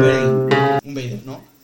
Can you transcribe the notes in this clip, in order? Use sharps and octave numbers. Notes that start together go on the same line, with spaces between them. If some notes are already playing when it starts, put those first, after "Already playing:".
Already playing: C3
C#3